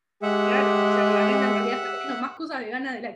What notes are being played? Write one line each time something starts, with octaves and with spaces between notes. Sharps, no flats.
G#3 G4 E5 F#5